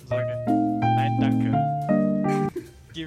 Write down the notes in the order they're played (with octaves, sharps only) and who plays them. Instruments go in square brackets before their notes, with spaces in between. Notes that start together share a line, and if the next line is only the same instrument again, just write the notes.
[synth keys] A#2 [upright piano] D#5
[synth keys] A3 C4 D#4 [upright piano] F5
[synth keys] A#2 [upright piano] G5
[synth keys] A3 C4 D#4
[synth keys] D3 [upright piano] F5
[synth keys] G3 A#3 D4 [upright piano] D#5
[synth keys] D3 [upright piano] G4